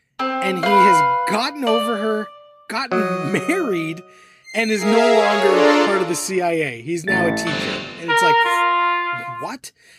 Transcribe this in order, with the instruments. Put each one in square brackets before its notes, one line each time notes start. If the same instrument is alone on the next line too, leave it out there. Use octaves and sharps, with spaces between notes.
[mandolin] C4
B4 F5
D5
[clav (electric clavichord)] F#3 [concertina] D#5
[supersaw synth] C7
G#4 A#4 E5 F5
G#4 C#5
D4 F4 A4 D5 A#5 C6
[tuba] A1 [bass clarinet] A3 [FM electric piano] A6
[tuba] G1 [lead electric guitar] F#3 C4
[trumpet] A#4
F4